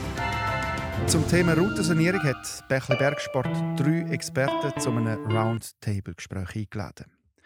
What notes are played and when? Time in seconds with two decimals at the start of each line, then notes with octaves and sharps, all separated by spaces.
0.15 A5 A#5 E6 F#6 A6 C7
0.96 F#2 A2 C3 A3 F4
1.31 A2 C3 D#4 F6
2.12 F5 G5 D6 D#6 F6 F#6
2.91 D5
3.45 E3
4.48 E4
4.77 D3
5.30 F4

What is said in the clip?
Zum Thema Routensanierung hat Bächli Bergsport drei Experten zu einem Roundtable-Gespräch eingeladen.